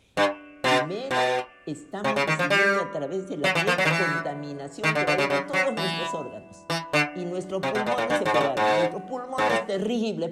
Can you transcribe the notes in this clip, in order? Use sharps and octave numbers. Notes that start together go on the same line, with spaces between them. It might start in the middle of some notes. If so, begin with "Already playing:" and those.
G2
B2
B2
C3
C#3
D#3
F3
G3
F#3
E3
F3
F#3
D#3
E3
D#3
D3
D3
C#3
C#3
F#3
E3
E3
D3
C3
B2
A#2
A2
G2
G#2
A#2
A2
G#2
G#2
A2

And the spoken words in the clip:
primero estamos recibiendo a través de la piel contaminación que va a ir a todos nuestros órganos. Y nuestros pulmones se fregaron. Nuestros pulmones terribles